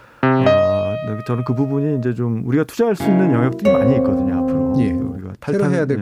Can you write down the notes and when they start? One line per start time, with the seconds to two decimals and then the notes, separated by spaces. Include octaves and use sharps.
0.23 C3
0.46 D#5
3.00 C#3 F#3 A#3 D#4 E4
3.65 D#2 B3 C4 C#5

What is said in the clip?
어, 네, 저는 그 부분이 이제 좀 우리가 투자할 수 있는 영역들이 많이 있거든요, 앞으로. 예. 우리가 탈탄 해야 될 예.